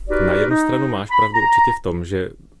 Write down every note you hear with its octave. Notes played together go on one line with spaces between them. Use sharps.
D#4 F#4 G4 A#4 B4 D5
D#4
B5
A#5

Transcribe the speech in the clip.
na jednu stranu máš pravdu určitě v tom, že